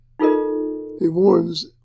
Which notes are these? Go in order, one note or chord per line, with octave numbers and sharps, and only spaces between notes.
D#4 F4 A4 A#4 D#5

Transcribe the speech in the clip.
He warns